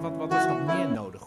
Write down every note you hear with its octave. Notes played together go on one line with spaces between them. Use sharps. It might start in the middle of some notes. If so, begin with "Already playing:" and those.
Already playing: E3 C#4
E3 F#4
C#4 E4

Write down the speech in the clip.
wat, wat is nog meer nodig